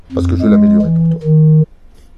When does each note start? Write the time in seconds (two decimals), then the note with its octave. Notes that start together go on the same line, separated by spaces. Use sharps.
0.12 F2
0.42 G#3
0.82 E3
1.23 D#3